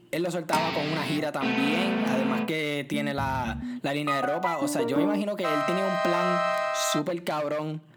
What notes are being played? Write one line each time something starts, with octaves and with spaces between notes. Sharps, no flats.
F#2 C3 A3 A#5
A3 B3
A3
A#1 D#2 A2
C#2 A#3
B3
D#6
F#5
B5
D4
A#4
D4
D#5 E5 G5 C6 E6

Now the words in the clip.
él lo soltaba con una gira también, además que tiene la, la línea de ropa, o sea, yo me imagino que él tenía un plan súper cabrón